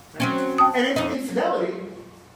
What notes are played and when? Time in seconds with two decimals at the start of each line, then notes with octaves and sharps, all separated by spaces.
0.20 F#3 C4 C#4
0.58 G5 A5 D#6
0.96 F2 D#4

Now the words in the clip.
And if infidelity,